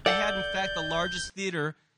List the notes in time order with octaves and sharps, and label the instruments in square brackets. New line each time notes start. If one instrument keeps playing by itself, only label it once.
[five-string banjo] A4 F#5 [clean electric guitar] D5 [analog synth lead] G6